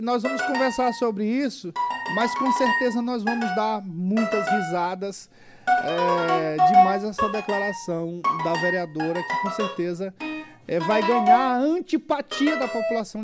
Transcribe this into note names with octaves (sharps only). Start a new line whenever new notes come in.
E5
F#5
A#5
B5
A#5
A#5
B5
C#6
B5
B5
A#5
G#5
F#5
E5
E5
F#5
F#5
F#5
D#5
B4
C#5
A#4
F#4
F#4
F#4
C#5
G#5
A#5
C#6
B5
A#5
G#5
A#5
B5
E5
C#5
D#4
E4
D#4
E4
F#4
F#4
D#5
E5
E5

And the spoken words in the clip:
nós vamos conversar sobre isso, mas com certeza nós vamos dar muitas risadas é, de mais essa declaração da vereadora, que com certeza é, vai ganhar a antipatia da população